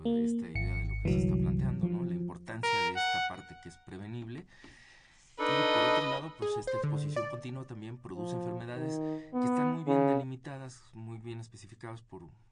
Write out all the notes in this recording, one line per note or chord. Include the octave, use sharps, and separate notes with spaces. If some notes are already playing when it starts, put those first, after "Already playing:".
A#3
G#1 C#7
G1 C2 E3 F#3
F3
A#4
F#5
D4 D#4 A4 B4 D#5
G#4
C5
D3
D5
F3
D#3
B3
C#3